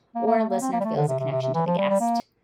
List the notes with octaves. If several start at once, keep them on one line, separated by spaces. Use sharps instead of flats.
A#3
A#3
A3
A#3
C4
A#3
G3
A3
D3
C3
C3
C3
C3
E3
F3
G3
G3
A#3